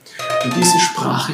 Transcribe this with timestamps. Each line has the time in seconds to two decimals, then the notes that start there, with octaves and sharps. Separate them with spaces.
0.19 D#5
0.30 D#5
0.41 D#5
0.51 A5
0.62 A5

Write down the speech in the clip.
Und diese Sprache